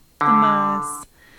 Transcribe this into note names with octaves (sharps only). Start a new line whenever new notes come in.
D3